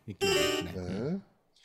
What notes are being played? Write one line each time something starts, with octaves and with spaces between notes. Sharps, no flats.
D4 D#4 F#4 G4 A4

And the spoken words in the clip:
이 게임은. 네. 네.